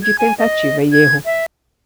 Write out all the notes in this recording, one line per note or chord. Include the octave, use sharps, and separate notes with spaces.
G#6
G#5
D#5
G#6
E5